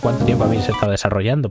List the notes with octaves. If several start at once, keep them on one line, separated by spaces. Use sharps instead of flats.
G#3 C#4
C#2 G2 B2 A#3
F2 A#2 D#3 A#3 C4 D#4
B3
B5 D6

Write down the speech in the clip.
¿Cuánto tiempo habéis estado desarrollando?